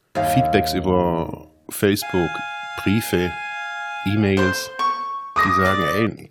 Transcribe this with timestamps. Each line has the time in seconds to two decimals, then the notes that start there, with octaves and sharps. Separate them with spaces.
0.15 D#2 F5
2.02 F5 G#5
4.37 C5 C6
4.79 C#6
5.36 D6 D#6 A#6
5.65 D5